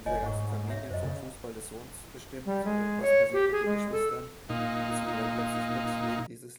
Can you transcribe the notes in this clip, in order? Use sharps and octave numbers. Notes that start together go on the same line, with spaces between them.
F#1 C#5 D#5 G#5
G#2 F#5 C#6
C#5 E5
F#2 C5 D#5
C#3
G3
G#3
C#5
G4
G#4
G#3
A4
A#2 D#4